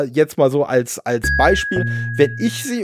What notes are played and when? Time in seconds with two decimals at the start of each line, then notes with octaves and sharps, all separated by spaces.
1.24 C#2 G#6
1.76 A#2